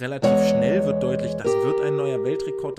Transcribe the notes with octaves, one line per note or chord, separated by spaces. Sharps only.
E2 G#3 C#5 F#5
G4 A#4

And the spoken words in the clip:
Relativ schnell wird deutlich, das wird ein neuer Weltrekord.